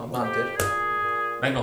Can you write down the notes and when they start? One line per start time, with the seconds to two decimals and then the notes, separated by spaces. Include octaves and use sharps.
0.10 F2
0.25 G4
0.56 A#2 G#4
1.03 A#2